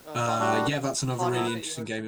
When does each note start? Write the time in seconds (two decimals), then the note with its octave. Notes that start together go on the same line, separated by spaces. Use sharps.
0.39 G3 D4 F#4
1.19 F#3 B3 E4
1.36 A4
1.46 B4